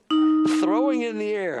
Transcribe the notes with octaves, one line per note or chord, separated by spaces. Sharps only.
D#4